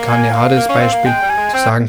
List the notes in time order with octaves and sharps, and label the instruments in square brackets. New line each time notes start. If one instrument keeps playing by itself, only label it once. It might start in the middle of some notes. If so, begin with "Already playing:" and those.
Already playing: [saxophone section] A#3
[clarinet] G#5
F5
[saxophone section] A#3
C#4
C4
A#3
[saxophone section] G#3 [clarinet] G5
[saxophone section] G3
[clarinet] G#5
[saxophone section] G#3
[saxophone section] C4 [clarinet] G5